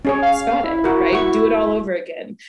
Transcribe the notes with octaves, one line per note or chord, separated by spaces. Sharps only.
C#4 G#4 C#5
F5
E4
F#4 A#4
F#4 C#6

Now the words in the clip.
spot it, right? Do it all over again.